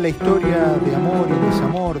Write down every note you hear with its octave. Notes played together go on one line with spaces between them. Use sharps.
F#3
F3
E3
F3
F#3
F#3
F#3
E3
G#3
G3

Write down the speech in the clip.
la historia de amor y desamor